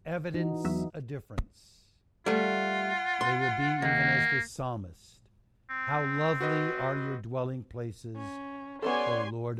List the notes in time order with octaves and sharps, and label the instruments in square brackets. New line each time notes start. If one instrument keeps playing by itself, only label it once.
[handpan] E3 D#4 F#4
[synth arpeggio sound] E2 F#3 E5
[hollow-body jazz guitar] G3 A3 [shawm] F4 [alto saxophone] F#5
[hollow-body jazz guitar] C6
[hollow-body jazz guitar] D#2 [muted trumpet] A#3
[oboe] C4
[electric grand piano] F#4 B4 D#5
[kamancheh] C#4
[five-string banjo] B3 C#4 A4 [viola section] G4 G#5 C6 [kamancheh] C#5 [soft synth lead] D5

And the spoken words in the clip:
evidence a difference. They will be even as this psalmist. How lovely are your dwelling places, O Lord